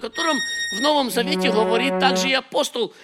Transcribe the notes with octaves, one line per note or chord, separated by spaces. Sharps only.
A#6
F#3